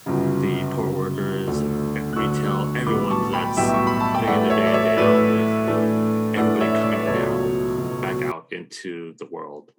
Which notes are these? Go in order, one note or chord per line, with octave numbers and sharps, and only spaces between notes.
G1 F#2 C#3
G1 F#2 C#3
D2 D3 A3 D4
F#6
D2 D3 A3 D4 C#6 E6
B1 A2 G3 B3 B5 D6
A5 C#6
G5 B5
B1 A2 G3 B3 E5 G5
C#6
B5
A5
G5
A2 E3 A3 E4 D5 F#5
C#5 E5
D5
C#5 E5
A2 E3 A3 E4 B4 D5
A2 E3 A3 D4
A2 E3 A3 D4 D5 F#5
C#5 E5
D5
E5
B4 D5
C#2 B2 F#3 A4 C#5
C#2 B2 F#3